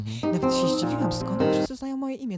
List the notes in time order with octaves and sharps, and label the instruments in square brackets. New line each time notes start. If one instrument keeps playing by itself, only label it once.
[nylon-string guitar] D#4 [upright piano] G4
[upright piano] F3 [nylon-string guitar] C4
[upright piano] D#4
A#2
F3
C4
[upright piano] G2 [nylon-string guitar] D#3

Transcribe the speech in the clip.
Mhm. Nawet się zdziwiłam, skąd oni wszyscy znają moje imię.